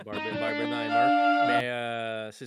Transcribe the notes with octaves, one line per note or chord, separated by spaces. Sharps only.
D#4
D4
F5